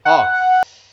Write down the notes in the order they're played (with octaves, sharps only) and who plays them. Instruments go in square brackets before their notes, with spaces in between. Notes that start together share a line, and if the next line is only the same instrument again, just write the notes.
[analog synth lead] F#5